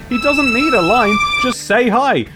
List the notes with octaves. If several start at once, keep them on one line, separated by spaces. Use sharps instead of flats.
E6
D6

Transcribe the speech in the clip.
He doesn't need a line, just say hi.